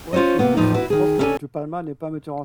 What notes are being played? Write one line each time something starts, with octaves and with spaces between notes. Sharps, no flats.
C#4 F4 C5 C#5 D#5
C3 A#3 B3
E2 A2 F3 D#4
E4 F#4 B4
D#3 G#4
C#4 E4 A4 C#5 D5 G#5